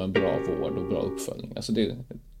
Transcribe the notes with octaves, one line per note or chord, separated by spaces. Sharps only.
C#4 F#4 G4 A#4